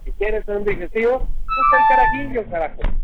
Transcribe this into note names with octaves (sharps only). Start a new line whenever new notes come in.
E6
D6
A5